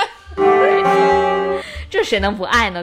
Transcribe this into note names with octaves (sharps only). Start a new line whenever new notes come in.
G#2 A3 G4
F#2 C4 C#4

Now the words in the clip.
没错，这谁能不爱呢？